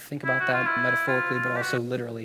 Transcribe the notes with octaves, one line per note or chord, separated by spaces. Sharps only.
E4
F#4
F4
E4
F4
F4
G4
F#4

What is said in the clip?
Think about that metaphorically, but also literally.